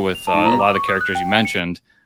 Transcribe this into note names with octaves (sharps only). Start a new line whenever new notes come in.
F7
A5
A#5
D6
C#6
D#6
F#6
G5
G5
C#7